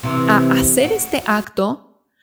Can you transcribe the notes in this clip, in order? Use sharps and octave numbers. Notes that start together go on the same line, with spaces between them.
C3 E3
F#4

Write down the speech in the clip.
hacer este acto